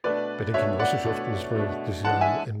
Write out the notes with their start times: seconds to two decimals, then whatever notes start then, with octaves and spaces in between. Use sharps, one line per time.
0.04 B2 A3 D4 B4 D5
0.54 B2 A3 D4 C#5 E5
0.79 D5 F#5
1.04 B2 A3 D4
1.55 B2 A3 D4
2.05 E3 G#3 D4 F#5 A5
2.21 E5 G#5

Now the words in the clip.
Bei den Genossenschaften, das war, das ist ein, ein